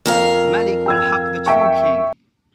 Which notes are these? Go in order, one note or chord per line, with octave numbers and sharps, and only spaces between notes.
F2 A#4 F5
G5 E6 G#6
E5 G5 C#6